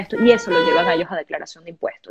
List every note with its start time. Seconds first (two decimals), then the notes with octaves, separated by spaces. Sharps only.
0.16 A#4
0.51 B4